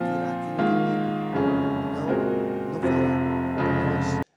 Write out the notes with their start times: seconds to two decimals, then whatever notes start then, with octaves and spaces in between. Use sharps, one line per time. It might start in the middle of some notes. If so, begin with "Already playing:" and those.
Already playing: A#2 F3 C4 F4
0.58 G#2 D#3 A#3 F4
1.32 F#1 F2 C#3 G#3 C#4
2.08 A#2 G#3 C4 F#4 A#4
2.82 F1 F2 C3 F3
3.57 F1 F2 C#3 G#3